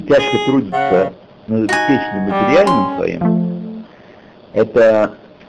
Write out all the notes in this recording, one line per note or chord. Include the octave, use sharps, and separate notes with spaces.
G#4
C#3 F#5
D#4 F#4 G#5
G3
C#4 C6
F3 A3